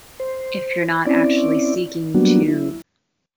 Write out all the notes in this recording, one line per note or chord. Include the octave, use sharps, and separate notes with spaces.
C5
C4 C#4 E4 D5
F#3 G3 A#3 B3 D4 F#4
E4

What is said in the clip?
if you're not actually seeking to